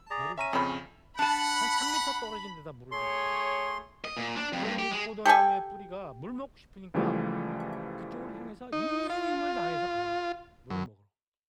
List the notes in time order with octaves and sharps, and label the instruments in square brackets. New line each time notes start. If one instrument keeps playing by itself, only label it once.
[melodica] G#4 D5 A#5
[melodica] C#4 [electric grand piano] E5 A#5 D#7
[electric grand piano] F2 C#3 [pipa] C4 B5
[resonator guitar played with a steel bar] D4 A5 [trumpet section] F#5 [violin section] B5
[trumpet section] A3 G#4 C#5 [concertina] C6
[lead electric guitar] D#5
A#2
D4
F2
G2
G4
G#3
[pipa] G4 A4 G5 G#5
[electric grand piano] C#2 E3 F3 G3 A3
[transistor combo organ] D#4
F4
F#2